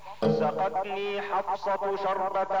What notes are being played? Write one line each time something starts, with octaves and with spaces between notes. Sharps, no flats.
A2 D#3